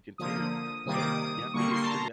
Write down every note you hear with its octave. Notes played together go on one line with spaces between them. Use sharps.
D3 F3 A#3 D#6
C3 D#3 G3 A#3 D#6
D6
D#6
D3 G3 A#3 C#6
C6
A5
A#5